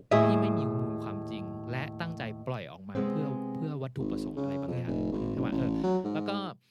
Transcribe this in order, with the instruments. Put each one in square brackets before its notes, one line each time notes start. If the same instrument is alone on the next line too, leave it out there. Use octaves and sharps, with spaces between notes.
[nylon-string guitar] D#2 A2 D#5 [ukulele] G#4 E5
[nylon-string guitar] C3 G#3 B3 C4
[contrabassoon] G#1
C#3
F2
F1
G#1
F#1
A1
F#3
G#2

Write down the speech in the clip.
ที่ไม่มีมูลความจริง และตั้งใจปล่อยออกมาเพื่อเพื่อวัตถุประสงค์อะไรบางอย่างใช่ปะเออแล้วก็